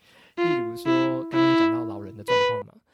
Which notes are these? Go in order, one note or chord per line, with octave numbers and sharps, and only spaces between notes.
F4
E4
E4
B4